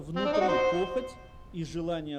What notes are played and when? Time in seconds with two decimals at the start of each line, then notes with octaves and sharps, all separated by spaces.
0.16 C4
0.25 D4
0.33 D#4
0.40 F#4
0.48 C5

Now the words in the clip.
внутри похоть и желание